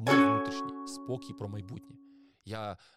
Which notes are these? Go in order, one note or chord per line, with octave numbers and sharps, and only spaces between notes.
C#4 F#4 A4 C#5 G#5